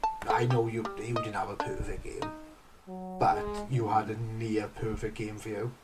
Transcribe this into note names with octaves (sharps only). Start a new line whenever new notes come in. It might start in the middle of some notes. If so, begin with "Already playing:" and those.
A5
A3
G4
G3
D#5
D4
D#4
F#3
G#3
G2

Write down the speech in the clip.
I know you. You didn't have a perfect game, but you had a near perfect game for you.